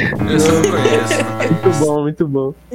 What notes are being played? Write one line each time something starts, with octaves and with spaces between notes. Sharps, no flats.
G#2
G2
G#2
A2
A2